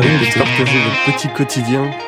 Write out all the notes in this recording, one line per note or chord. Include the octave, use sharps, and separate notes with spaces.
F2
A#3
B2
C#3
C4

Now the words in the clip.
Oui, avec et puis partager votre petit quotidien,